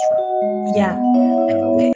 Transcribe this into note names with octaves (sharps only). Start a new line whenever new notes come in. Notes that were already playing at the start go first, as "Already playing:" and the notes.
Already playing: D#5 F#5
F#4
G#3
G#3
B3
F#5
E4 C#5 E5
E4
B3